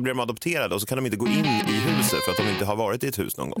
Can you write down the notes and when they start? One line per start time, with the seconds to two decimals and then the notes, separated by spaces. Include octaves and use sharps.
1.26 G#3
1.44 G3 G#5
1.67 C4 G4
1.87 B2 G#3
2.09 C5
2.38 D#2 F#4